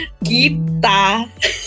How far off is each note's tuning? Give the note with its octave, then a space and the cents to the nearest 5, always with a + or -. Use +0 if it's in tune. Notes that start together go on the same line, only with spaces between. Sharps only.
E3 -30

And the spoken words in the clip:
Kita